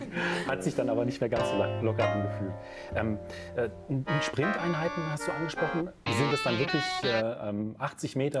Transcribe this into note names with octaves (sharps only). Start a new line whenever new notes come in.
F3
F#2
C#4
G#2 C3 F3 G3 C4
C#4 F4 D#5
F2
D#4 A#4 C#5 D#5 G#5 B5
F4 C5 C#5 D#5 E5 G5
D4 C#5 D6
D4 A#4
A#3 C#4 G#4 C5 G5
A#2
A4
F3
F#4
G3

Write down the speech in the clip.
hat sich dann aber nicht mehr ganz so locker angefühlt. Ähm, äh, in Sprinteinheiten hast du angesprochen, sind das dann wirklich äh, 80 ähm, Meter,